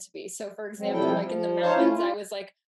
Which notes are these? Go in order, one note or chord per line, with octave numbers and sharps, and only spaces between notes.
F#3 G#3 C4
C3 F3 G3 E4 A4 G5
F3
D#4 C5 C#5 F5 A5
C#4 E4 F4
F4